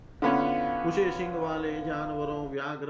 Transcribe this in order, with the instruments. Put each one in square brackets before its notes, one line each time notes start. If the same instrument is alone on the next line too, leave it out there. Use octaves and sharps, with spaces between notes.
[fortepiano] D3 B3 C#4 [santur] E4 F4 B4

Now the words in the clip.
उसे सिंह वाले जानवरों, व्याघ्र